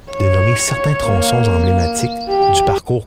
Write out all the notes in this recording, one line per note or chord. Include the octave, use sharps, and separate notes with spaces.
C#5
A#3
G4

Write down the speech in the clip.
de nommer certains tronçons emblématiques du parcours